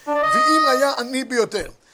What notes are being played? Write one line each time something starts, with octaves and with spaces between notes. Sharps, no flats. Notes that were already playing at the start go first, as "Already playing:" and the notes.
D4
D5
D#5